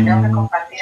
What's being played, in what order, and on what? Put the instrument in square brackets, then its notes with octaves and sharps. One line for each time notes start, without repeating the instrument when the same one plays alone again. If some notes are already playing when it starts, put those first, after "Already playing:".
Already playing: [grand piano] A2